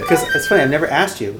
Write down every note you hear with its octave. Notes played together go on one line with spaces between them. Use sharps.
D6
F#5
B5
A#6
G6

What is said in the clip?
because it's funny, I've never asked you.